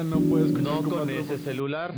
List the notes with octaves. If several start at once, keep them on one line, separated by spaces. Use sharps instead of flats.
D#3 E3 F#3 G3 B3 D4